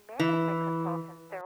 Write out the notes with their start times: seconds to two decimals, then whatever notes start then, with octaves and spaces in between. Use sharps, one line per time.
0.19 E3